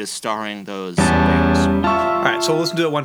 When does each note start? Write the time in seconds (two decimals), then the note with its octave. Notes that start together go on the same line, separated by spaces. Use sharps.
0.98 E2 G3 C#4 A5
1.84 F4 E5 A5 C#6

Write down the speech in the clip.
is starring those bears. All right, so we'll listen to it one